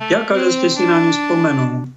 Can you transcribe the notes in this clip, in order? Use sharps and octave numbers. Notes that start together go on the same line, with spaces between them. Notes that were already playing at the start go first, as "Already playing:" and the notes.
Already playing: A3
C4
D4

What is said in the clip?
Ďakujem, že ste si na ňu spomenul.